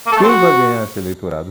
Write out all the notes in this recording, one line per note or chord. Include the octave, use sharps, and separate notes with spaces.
A#3
A4
A3
C4
F#4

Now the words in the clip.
Quem vai ganhar esse eleitorado?